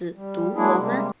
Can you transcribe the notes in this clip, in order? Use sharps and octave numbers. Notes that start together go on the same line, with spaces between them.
G3
F#3 G#3 A#3 D4 E4 G#4
C3 G3 G#3 A#3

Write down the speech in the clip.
独活吗？